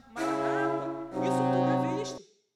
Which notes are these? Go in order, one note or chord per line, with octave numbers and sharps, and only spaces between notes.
C#3 E4
C3 F#3 D#4